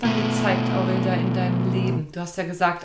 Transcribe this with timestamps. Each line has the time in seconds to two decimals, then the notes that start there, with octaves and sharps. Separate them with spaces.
0.05 B2 A3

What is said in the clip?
dann gezeigt, Aurelia, in deinem Leben? Du hast ja gesagt,